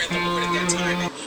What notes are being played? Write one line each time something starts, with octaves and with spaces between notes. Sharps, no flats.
F3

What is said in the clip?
in the Lord at that time, and